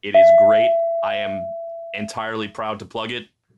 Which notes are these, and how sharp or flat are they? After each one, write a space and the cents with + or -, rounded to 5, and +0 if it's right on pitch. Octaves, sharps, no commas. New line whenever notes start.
E5 +25